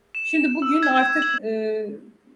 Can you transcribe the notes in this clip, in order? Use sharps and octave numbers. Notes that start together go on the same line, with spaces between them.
E7
E6
G#6
F#7